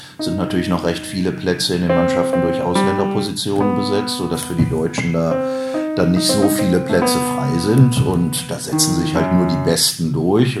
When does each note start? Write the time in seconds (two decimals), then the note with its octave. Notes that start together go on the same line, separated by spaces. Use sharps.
0.19 D#4
1.90 C4
2.33 C4
2.75 G3
3.60 B3
5.31 C4
5.74 D#4
6.16 D#4
6.29 C4
6.42 D#4
6.59 C4
6.89 A3
7.02 B3
8.72 D#3
9.15 F#2